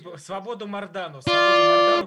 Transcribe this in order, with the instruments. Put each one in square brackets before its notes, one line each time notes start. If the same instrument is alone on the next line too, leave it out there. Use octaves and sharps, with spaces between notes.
[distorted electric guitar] F4 [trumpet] D5